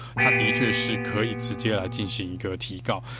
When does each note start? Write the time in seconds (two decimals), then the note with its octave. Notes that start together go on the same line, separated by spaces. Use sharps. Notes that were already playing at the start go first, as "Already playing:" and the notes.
0.17 A#2 B3 G4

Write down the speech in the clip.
他的确是可以直接来进行一个提告。